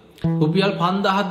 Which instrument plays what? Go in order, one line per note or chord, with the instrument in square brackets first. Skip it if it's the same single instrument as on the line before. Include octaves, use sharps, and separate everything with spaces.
[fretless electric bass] E3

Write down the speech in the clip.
රුපියල් පන්දහත්